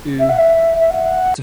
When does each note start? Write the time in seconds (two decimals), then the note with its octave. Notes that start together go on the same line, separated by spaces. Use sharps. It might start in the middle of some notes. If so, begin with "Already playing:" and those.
0.19 E5
0.29 F#5
0.38 E5
0.80 E5
0.90 F#5